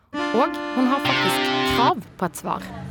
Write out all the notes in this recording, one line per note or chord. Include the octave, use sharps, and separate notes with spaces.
D4 F4
D4 F4
C3